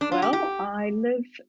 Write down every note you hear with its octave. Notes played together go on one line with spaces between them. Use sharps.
D4
F4
G4
G4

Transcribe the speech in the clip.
Well, I live